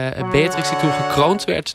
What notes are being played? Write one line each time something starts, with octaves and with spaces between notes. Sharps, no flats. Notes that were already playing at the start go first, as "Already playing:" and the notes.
F#3 F#4 C#5 F#5
D3
C#3